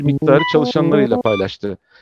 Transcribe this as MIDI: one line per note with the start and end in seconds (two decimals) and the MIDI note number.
0.06 0.17 49
0.22 0.37 51
0.39 0.53 83
0.55 0.71 59
0.75 0.91 52
0.92 1.06 56
1.12 1.21 59
1.26 1.40 86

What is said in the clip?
miktarı çalışanlarıyla paylaştı.